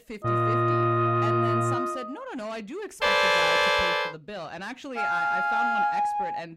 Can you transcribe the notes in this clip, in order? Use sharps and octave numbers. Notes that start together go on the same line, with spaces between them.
A#2 F4 D#5
A4 B4 C5 D5 G#5
F5 G#5